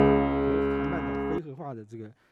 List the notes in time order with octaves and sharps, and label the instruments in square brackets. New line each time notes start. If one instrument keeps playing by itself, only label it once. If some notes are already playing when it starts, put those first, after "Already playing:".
Already playing: [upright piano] C#2 C#3